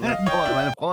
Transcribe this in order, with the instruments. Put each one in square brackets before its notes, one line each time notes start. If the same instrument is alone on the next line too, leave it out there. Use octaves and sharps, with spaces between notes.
[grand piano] D#5 F5
[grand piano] C#5 D#5 [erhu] G5
[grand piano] D5 E5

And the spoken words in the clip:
meine Frau, meine Frau